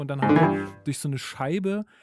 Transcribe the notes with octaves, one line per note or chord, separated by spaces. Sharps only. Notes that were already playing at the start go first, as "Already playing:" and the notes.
G#2
D3
E3
G2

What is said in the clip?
Und dann haben wir durch so eine Scheibe